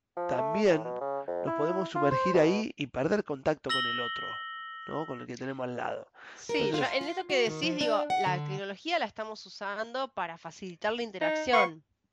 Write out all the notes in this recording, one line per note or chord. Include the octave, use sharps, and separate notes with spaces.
F3
A3
A2
B2
C#3
F2
E4
F4
C5
B2
E6 A#6 F#7 G7
A#4
F4
F4
F#4
D#3
F3
D4
F#5
D3
D#4
B4 F5 F#5 C#6